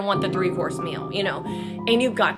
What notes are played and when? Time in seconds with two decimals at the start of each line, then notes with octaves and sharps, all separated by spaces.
0.13 C#2 C3 D#3 F#3 D6
0.35 D#6
0.57 D#6
0.79 D6
1.01 D6
1.24 A5
1.46 G#2 F3 A#5
1.79 B5
2.11 B5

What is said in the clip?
want the three course meal, you know? And you've got